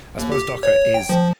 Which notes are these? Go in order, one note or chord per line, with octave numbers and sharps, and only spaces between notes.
D#2
G4
C#5
G5
F3